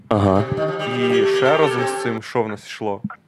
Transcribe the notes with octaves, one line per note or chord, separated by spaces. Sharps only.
C3
A#2
C3
D3
D#3
F3
G3
G3
G3
A#3
A3
A#3
A4
G4
A4
A#3
C4